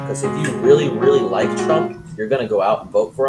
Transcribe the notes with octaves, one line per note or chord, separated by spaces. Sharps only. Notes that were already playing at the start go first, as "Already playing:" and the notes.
Already playing: C#3
B2 G#3 G#4
A#2 F3 G#3
A#2 F#3 F#4
A#2 G#3 F4
F#4
F4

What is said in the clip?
Because if you really, really like Trump, you're going to go out and vote for